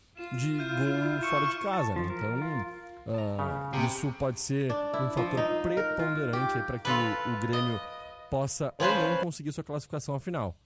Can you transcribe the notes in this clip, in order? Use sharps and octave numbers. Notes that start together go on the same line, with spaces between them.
F4 E7
E4 F6 G6 D#7
C#6 E6 C#7 E7
A5
F3
A#4
F4
A5 A#5
C#3
C3
D4
E4
F3
D#4
A#4
F4
G4
F4 A4 B4
D#5
F3 C#4 B4 C5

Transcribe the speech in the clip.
de gol fora de casa, né? Então, ah, isso pode ser um fator preponderante para que o, o Grêmio possa ou não conseguir sua classificação à final.